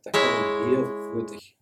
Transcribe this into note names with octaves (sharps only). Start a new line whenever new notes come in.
G#3 E4 C#5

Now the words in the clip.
dat kan een heel nuttig